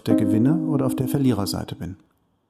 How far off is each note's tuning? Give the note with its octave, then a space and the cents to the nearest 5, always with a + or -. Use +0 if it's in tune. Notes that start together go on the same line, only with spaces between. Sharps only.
C4 -5 D#4 +10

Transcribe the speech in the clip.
der Gewinner- oder auf der Verliererseite bin?